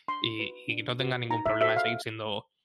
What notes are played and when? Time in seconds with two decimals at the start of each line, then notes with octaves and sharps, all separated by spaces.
0.08 D4 C6
0.39 F#4 B4
0.69 D4
1.00 F#4 B4
1.30 D#4 A#5
1.46 E5
1.61 F#4 A4 C5 E5
1.76 F5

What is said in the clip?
y, no tenga ningún problema en seguir siendo